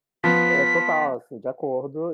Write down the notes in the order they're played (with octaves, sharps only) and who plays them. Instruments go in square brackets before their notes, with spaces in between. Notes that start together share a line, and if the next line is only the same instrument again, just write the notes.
[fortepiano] F3 B3 [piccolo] B6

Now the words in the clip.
é total, assim, de acordo.